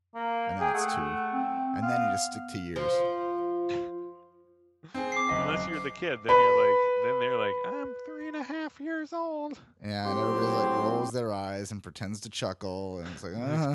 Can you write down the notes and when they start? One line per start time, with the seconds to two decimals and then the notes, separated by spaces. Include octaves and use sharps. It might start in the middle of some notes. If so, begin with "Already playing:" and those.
0.15 A#3
0.60 G#4 G5
0.74 A3 F#5
1.33 C4
1.83 B3 F5
2.76 F3
4.94 C4 G#4
5.12 D6 C7
5.27 F#1 D#5 B6
6.29 B4 B5
10.05 A2 F#3 C4 G4 C6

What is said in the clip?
and then it's two, and then you just stick to years. Unless you're the kid, then you're like, then they're like, I'm three and a half years old. Yeah, and everybody's like rolls their eyes and pretends to chuckle, and it's like Just